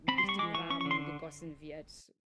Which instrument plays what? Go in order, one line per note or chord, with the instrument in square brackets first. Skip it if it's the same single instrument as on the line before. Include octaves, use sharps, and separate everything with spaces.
[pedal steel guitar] C4 B5
C6
G3
C#6
G#3 D6
E3 C#6
C#4 C#6
C#6
D3
C6